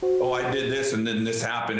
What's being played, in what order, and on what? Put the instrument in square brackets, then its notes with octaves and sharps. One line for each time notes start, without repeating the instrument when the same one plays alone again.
[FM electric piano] F#4 C5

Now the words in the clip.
Oh, I did this and then this happened.